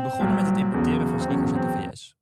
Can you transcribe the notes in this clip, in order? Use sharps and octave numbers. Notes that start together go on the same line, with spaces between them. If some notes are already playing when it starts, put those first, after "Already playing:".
Already playing: C4
C2 A#2 F#3
E2 C#3 F#3
C4
E2 C#3 F#3 C#4
C4